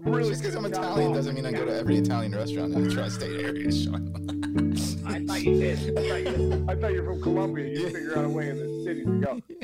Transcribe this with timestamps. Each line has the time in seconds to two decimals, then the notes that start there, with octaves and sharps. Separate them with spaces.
0.05 D3 B3 E4 A4
0.96 D3 B3 E4 A4
1.86 A2 F#3 D4 A4
2.75 A2 F#3 D4 A4
3.65 F#2 E3 A3 D4
4.55 F#2 E3 A3 D4
5.45 E2 D3 A3 F#4 A4
6.35 E2 D3 A3 F#4 A4
7.26 D3 B3 E4 A4
8.15 D3 B3 E4 A4
9.05 A2 F#3 A3 F#4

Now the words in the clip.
Really Just because I'm Italian Italian. doesn't mean I go to every Italian restaurant in the tri-state area, Sean. I thought you did. I thought you, I thought you were from Columbia. You Yeah. figure out a way in the city to go.